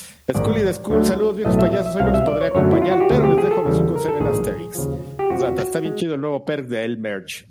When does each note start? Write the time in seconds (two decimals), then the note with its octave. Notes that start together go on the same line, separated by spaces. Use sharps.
0.34 A#1 G#2 D#3 G#3 D5
0.90 D2 D3 F#3 A3
1.45 B1 A2 F#3 A3 D#5
1.59 E5
1.73 E5
1.86 E5
2.00 C2 B2 G3 F5
2.14 E5
2.28 D5
2.41 C#5
2.55 F#2 D3 F#3 A3 C#5
2.72 E4
2.82 F4
2.91 F#4
3.00 G4
3.10 D2 C3 F3 G#4
3.24 G4
3.38 G#4
3.51 A4
3.65 E2 C#3 E3 G3
3.96 A#4
4.08 A4
4.20 A#1 G#2 D#3 G#3 G#4
4.75 D#2 C#3 F3
5.19 G4
5.30 F2 C3 F3 F#4
5.85 G#3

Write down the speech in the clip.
Scully de School, saludos viejos payasos. Hoy no los podré acompañar, pero les dejo besucos en el Asterix. Os data, está bien chido el nuevo perk de El Merch.